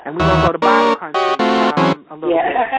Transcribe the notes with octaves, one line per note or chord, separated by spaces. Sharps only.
D#2 E3 C#5 E5 F#5
A#3 D4 A#4 C#5
F#4 G4 C#5 D#5
A3 C4 F4 F#4
E3 F#3 C4 C#4 G#4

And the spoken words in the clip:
and we're gonna go to Bible country um, a little Yeah.